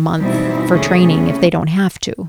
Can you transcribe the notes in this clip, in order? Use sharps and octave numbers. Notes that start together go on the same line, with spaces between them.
B2 E3 G3 C4 D#4 E4
D3 G3 A3 C#4 G#4
C3 A3 B3 C#4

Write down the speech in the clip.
month for training if they don't have to